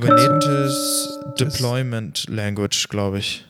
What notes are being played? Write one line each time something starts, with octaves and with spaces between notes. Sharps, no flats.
D4 C#5 E6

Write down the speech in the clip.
Kubernetes Deployment Language, glaube ich.